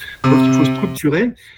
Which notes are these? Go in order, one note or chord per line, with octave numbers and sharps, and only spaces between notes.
C3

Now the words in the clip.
Donc, il faut structurer.